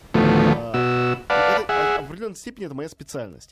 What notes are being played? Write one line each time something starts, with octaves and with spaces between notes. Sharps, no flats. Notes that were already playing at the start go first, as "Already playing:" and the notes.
D2 A2 D#3 F3 A3 B3
B2 F#4 E6
B4 D5 F5 F#5 A5
G#4 E5 F#5